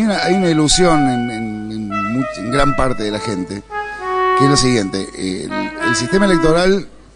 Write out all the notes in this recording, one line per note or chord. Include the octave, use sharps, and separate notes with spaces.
F#5
F#5
E5
D#5
E5
A4
G#4
F#4
D#4
E4
E4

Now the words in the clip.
una, hay una ilusión en, gran parte de la gente, que es lo siguiente, el, sistema electoral